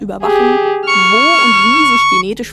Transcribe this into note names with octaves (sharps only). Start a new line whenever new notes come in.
G4 G#4
C#6 F6